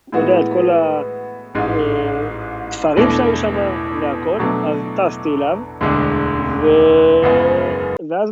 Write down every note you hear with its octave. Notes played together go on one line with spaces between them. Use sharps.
A2 E3 G#3 B3 F#4
A1 G#2 G#3
E2 B2 A3 D4
B2 F#3 A3 D4
E1 D2 D3 G#3 D4
F#1 F#2 C#3 G#3 B3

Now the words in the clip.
אתה יודע, את כל התפרים שהיו שם והכל, אז טסתי אליו. ו... ואז